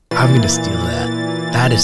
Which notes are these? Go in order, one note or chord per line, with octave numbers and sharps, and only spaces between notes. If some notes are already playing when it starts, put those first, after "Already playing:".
A#2 E3 A6